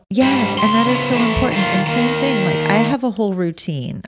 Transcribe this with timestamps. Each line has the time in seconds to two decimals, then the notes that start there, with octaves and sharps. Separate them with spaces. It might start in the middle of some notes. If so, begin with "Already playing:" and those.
0.22 G#2 G3
0.58 C#2 C6
0.86 C#3 B3
1.12 E3 A3
1.52 D#3 F4
1.87 D#3 A#3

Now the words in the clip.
Yes, and that is so important. And same thing, like I have a whole routine.